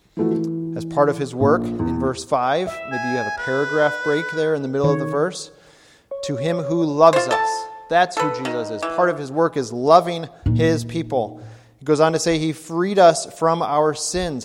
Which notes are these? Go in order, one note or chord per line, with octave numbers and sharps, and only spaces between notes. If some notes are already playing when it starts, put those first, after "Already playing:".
E3 F3 A3 F#4
E3
A#1 A#2
E2
E5
G#5
B4
D#3 C#5
C#5
F4 C5
A4 A5
A4 B4
D#3
E3
A#2 D#4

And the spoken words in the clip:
As part of his work, in verse 5, maybe you have a paragraph break there in the middle of the verse. To him who loves us. That's who Jesus is. Part of his work is loving his people. He goes on to say, He freed us from our sins.